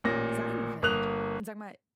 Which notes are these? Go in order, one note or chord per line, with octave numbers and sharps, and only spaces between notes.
A1 A#2 A#6
G1 A#3 D#6 F#6 F7